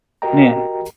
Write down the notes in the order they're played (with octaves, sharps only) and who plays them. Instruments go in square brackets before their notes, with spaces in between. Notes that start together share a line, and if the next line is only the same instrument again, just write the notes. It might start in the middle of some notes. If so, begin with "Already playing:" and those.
[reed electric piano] F#4 G4 A#4 D#5 G5 A#5